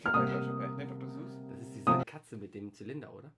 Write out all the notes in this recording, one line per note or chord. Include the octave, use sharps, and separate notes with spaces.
F6
C3 G3 A#3 D#6
C3 F3 D#6